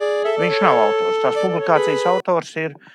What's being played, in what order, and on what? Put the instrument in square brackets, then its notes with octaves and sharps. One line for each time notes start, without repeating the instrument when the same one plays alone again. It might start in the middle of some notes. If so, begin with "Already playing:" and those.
Already playing: [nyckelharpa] G#4 [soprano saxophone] D5
[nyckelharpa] A4 [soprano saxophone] E5
[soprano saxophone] D5
C#5
D5
D5
C#5
[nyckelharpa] G#4 [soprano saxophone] B4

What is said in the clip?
Viņš nav autors. Tās publikācijas autors ir